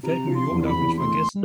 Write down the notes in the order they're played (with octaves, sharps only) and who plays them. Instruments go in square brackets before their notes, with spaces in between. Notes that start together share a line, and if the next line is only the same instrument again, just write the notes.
[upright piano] C3 [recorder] A#5
[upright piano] F3
[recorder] C6
[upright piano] E2
[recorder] B5
[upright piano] E2
[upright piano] A3 [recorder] C6